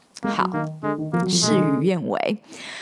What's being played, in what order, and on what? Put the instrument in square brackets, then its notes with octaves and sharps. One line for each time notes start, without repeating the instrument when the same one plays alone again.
[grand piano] G#3 [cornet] A#3
[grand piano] F#3
[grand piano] D#3 [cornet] A#3
[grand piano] D3 [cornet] G#3
[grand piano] D#3
[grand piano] F3 [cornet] A#3
[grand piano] F#3
F3
[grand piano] B2 [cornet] G#3
[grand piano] D#3
D3